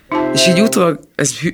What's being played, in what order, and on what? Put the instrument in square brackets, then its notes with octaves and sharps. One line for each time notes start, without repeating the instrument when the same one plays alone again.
[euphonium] C3 [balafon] D#4 F4 A5 [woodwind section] C5 [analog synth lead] E5